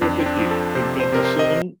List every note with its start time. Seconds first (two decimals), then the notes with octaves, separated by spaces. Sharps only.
0.01 F2 D4
0.20 C4
0.26 D4
0.39 F3
0.51 A4
0.75 C3 C5
1.00 C5
1.12 C3 A#4
1.25 C5
1.39 D#5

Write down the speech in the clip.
repetir, a implantação